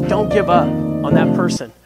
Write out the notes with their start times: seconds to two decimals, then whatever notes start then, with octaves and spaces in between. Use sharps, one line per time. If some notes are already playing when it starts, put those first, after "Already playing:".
Already playing: D2 C3 F3 A#3 D4
0.11 D#5
0.31 D5
0.50 F2 D#3 A#3 D5
1.11 C3 F3 A3 D4 A4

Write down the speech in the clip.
Don't give up on that person